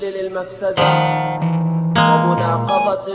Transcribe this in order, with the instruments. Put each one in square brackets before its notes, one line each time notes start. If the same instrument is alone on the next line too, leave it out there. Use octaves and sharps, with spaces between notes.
[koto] D#3 F3 [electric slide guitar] C5 F#5
[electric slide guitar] E3
[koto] G#3 A#3
[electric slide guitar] A#2
G#5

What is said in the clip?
للمفسدة ومناقضة